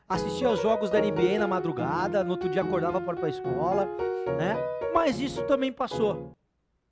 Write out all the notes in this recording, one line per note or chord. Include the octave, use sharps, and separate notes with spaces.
F2 D#3 G#3 G#4 B4
C#5
B4
A#4 C#5
B4 D#5
D#5
F2 D#3 G#3 A#4 C#5
F#4 A#4
F4 G#4
F#4
F2 D#3 G#3 F4
F4
F4
F#4
F2 D#3 G#3 F#4
F4
F#4
D#2 C#3 F3 F#4
F4 G#4
F#4 A#4
D#2 C#3 F3 A#4 C#5
B4 D#5
A#4 C#5
D#2 C#3 F3
A#4 C#5
D#2 C#3 F3 G#4 B4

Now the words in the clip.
Assistia aos jogos da NBA na madrugada, no outro dia acordava para ir para a escola. Né? Mas isso também passou.